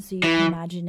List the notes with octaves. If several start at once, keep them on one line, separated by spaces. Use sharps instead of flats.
E3